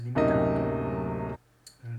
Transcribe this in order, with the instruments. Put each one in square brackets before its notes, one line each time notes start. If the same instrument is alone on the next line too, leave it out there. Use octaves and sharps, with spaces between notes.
[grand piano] D1 F#2 C3 A#3 D#4 D#5